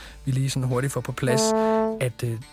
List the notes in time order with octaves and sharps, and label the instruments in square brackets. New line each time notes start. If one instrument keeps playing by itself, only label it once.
[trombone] A3